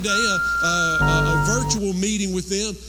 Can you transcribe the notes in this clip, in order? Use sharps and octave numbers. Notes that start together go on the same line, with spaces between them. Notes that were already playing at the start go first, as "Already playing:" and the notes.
F6
G1 D3 A#5